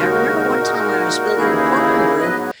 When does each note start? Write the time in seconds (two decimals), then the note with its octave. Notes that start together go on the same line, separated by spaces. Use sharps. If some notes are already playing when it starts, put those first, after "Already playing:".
Already playing: D#2 C#3 G#3 D#4 F#4 A#4
0.56 A#2 G#3 D#4
1.37 D#2 C#3 E3 A#3 D#4 E4 G#4
2.20 G#2 F#3 B3 B4 D#5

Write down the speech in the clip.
I remember one time when I was building the Corcoran Group,